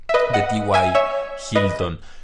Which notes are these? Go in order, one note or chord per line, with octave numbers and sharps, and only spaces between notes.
E5
B4 D#5
D#5 F#5
E5 G#5
C#5 E5
B4 D#5